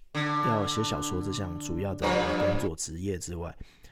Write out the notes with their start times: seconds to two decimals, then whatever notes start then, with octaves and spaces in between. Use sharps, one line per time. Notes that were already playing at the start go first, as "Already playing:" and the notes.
0.15 D3
2.02 G2 F3 B4